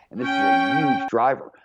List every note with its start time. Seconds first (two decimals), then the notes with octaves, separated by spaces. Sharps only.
0.19 C#4 G5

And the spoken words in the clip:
And this is a huge driver.